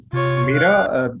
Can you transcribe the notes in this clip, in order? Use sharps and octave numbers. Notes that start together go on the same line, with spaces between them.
C3 F4 C#5
F5 F#6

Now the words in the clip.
मेरा